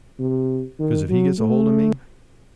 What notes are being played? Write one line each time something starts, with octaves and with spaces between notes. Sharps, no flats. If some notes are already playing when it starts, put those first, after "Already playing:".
C3
D#3
F#3
A3